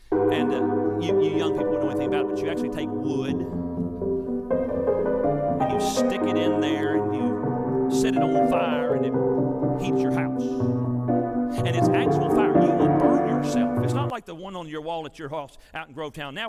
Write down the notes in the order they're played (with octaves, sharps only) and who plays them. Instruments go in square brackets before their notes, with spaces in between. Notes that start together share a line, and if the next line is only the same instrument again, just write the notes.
[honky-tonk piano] G#2 G4 B4
B3
G#2
G#2
G3
G#2
G#2 B4 D5
G#2
G3
G#2
B3
G#2
C3
F2
F2
F2
G3
B3
F2 C5 D#5
B4 D5
F2
G#4 C5
G#3
B4 D5
D3 D5 F5
F2
D#5 G5
G#3
B3 C5 D#5
G#2
G#2
G#2
G#2
B3
C2
C3
C3
D#3 D5 F5
D5 F5
B3
C5 D#5
B3
B4 D5
C3 G#4 C5
C2 G4 B4
C2 D4
C2 D4
C3
C3
B3
B2
B2
B3 D4 F4
B3
B2
F4
F3 D#4 G4
D2 F4 G#4
B3 D#4 G4
F3 D4 F4
D2 D#4
F4
D#4
B3 D4 F4
B3
B3
B2